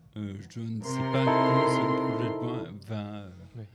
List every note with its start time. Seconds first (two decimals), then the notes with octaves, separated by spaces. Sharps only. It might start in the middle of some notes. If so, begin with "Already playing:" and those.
0.84 C3 A#4 C6
1.27 D#4 E4 A4